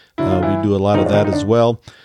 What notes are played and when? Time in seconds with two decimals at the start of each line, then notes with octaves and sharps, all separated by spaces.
0.18 D3 F#3 E4
0.31 F4
0.43 E3 E4
0.94 A2 D#3 F3 G#3 D#4
1.06 D4
1.13 D#3 D#4
1.24 D#4
1.33 D3 D4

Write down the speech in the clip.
Uh, we do a lot of that as well.